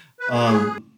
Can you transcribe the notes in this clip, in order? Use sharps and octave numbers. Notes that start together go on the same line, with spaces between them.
B4
G#4
G#4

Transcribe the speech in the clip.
Äh,